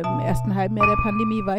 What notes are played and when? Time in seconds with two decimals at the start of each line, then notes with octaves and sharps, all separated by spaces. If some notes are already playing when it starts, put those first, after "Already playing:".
0.04 B2 E5 A5
0.80 D6 D#7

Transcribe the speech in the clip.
im ersten halben Jahr der Pandemie war